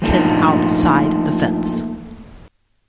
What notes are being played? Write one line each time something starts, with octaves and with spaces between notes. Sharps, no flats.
F3 A3 A#3 D4 D#4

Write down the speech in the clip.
kids outside the fence.